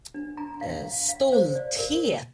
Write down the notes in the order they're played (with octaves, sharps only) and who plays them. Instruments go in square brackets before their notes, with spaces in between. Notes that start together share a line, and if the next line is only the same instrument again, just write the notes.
[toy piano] D4
A#5
F5
F5
F5
C5
D5
A#4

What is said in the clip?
eh, stolthet.